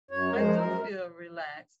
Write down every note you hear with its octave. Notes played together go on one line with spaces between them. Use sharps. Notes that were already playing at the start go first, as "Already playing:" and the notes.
F#2 C#5
A#4
F3 G#3 C5
F#2 A#4